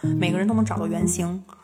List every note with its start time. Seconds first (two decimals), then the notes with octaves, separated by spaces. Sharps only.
0.04 A#2 D#3 D#4
0.28 G#3
0.52 G#2
0.77 G#3
1.01 F2 F3 F4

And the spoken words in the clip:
每个人都能找到原型。